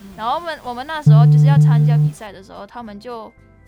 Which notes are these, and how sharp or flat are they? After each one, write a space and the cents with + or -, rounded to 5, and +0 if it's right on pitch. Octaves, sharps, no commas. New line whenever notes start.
D3 +25
D3 +35